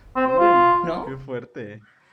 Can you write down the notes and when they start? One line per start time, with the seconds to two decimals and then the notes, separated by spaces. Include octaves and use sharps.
0.16 C4
0.27 C5
0.38 F4